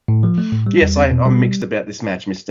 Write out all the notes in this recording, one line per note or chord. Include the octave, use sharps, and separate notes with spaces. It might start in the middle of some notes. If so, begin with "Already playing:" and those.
A2
F3
A3
A2
G3
E2
C4
B2
G3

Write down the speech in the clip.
Yes, I, am mixed about this match, Mr.